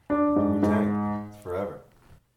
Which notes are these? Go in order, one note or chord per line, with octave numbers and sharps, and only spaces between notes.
D4
G#2
G#2